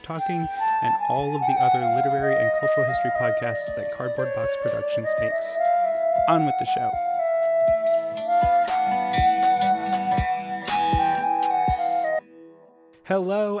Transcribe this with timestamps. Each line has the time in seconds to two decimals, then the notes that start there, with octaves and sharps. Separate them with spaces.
0.19 G5
0.59 A5
1.00 G#5
1.41 F#5
1.48 G5
1.57 F#5
1.81 F5
2.22 D#5
2.62 D#5
2.88 F5
3.15 D#5
3.42 D5
4.18 C5
4.23 C#5
4.63 D5
5.04 D#5
5.30 E5
5.58 F5
5.85 E5
6.11 F5
6.39 F#5
6.66 F#5
6.93 F5
7.19 E5
8.27 F5
8.68 F#5
10.70 G#5
10.97 G5
11.24 G#5
11.50 F#5
11.78 F5
12.04 D#5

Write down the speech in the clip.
Talking and all of the other literary and cultural history podcasts that Cardboard Box Productions makes on with the show. Hello,